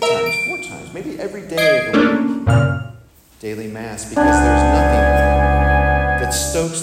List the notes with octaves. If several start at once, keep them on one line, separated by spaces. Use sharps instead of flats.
A#4 E5
D7
D#5 G#6 C7 D7
A3 A#3 C#4 D4
F#2 A#2 C#3 F6
C#2 B3 D4 C5 G#5